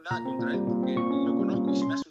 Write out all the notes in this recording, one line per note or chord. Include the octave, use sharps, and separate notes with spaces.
A#2 A#5
C4
A#2
G3
A#2
C4
A#2 C#6
C#4
A#2
G3
A#2
C#4
C6